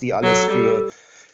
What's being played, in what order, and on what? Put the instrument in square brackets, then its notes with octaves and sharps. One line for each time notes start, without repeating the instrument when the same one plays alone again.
[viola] F#3 [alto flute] A4
[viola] G3